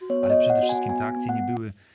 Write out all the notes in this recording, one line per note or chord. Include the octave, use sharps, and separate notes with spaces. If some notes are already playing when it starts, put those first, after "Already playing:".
Already playing: F#4
B3 C#5
C#5
D#5
B3
F#5
F#4
G#5
B3 G#5
B3
F#5